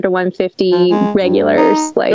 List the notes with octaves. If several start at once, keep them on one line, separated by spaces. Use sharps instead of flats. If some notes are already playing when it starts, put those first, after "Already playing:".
F3
G#3
G2
D#4